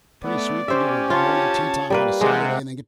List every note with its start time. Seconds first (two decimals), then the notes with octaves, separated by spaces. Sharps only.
0.24 A3 B3 D5
0.68 C#4 G4 C5 E5
1.10 F4 C#5 A5
1.90 G3 A#3 B4
2.21 C3 G#3 C4 F#5